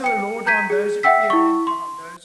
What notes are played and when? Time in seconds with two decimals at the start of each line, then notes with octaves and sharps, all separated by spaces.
0.04 G5 C#7
0.46 A#5 G6 G#6 B6 D#7
0.70 G#4
1.03 E5 F#5 G5 E6 B6
1.30 E4 C#6
1.67 C6